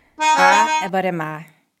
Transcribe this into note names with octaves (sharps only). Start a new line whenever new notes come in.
D#4
C#4
D#4
D#4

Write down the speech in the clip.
Jeg er bare meg.